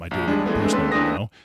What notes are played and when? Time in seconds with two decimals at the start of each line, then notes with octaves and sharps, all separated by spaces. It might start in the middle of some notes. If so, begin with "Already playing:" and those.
0.11 A#1
0.28 G3 G#3 D4 G#4
0.46 E3 G#3 A3 B3
0.60 G#3 A3 C4 D4
0.73 D#2 C#4 A4 B4 C6
0.92 D#2 E3 D4 B4 D#6 A#6